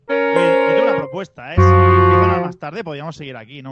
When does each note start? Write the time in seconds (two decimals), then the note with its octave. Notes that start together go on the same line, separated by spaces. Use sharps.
0.09 C#4 A#4
0.36 C5
1.58 F#2 F3 F#4